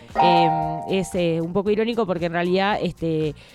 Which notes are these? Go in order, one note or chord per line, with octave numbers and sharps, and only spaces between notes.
D#5 F5 G5 A#5